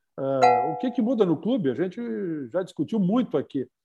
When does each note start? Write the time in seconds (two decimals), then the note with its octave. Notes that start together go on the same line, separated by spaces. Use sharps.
0.42 B4 F5 F#5 G#5 A5